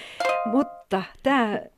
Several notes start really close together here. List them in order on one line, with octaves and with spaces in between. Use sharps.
F5 C5 D#5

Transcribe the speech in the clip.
mutta tämä,